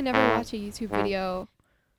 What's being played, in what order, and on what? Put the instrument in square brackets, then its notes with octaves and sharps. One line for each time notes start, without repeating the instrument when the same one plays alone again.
[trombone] A2
G#2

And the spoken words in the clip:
never watch a YouTube video.